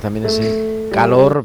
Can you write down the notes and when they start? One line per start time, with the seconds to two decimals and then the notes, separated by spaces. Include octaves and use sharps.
0.24 A3
0.91 G3
1.14 G3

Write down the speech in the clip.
también ese calor,